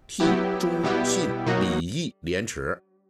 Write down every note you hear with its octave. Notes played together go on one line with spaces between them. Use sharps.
F#3 B3 E4 G4
B2 G3 B3 E4 G4
B2 F#3 A#3 D#4 F#4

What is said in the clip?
悌、忠、信、礼、义、廉耻，